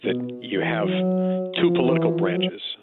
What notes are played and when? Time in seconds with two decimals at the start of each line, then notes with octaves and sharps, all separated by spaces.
0.04 B2
0.54 E3
0.80 F#3
1.57 F3
1.82 E3
2.08 F3
2.34 F#3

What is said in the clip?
that you have two political branches,